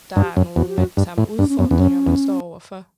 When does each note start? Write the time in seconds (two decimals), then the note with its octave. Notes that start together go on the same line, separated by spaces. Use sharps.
0.16 G2 G4
0.37 F#2
0.56 E2 F#4
0.68 G4
0.78 F#2 F#4
0.97 G2
1.18 A2
1.39 G2 D4
1.49 C#4
1.59 F#2 B3
1.69 E2 C#4
1.79 F#2 C#4
2.07 E2